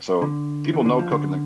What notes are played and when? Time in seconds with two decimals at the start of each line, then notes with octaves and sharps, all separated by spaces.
0.22 D3
0.73 E3
0.86 D3
0.99 F3
1.11 D3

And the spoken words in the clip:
So people know Cook in the,